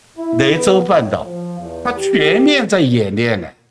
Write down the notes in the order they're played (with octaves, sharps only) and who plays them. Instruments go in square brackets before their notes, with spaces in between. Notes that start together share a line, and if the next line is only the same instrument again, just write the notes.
[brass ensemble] E4
B3
A2
F3
E2
G4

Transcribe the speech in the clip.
雷州半岛，他全面在演练呢。